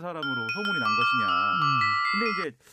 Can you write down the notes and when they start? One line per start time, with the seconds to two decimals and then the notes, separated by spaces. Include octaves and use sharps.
0.23 F6
0.49 D#7
0.65 F6
0.85 D6
1.01 F6
1.28 E6
1.62 D6
1.81 B6
2.05 C7
2.26 D#7